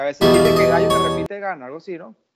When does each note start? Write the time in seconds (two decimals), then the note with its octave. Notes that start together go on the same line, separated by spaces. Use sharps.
0.21 E2 B2 G3 E5
0.34 F5
0.45 E5
0.56 D#5
0.90 C#5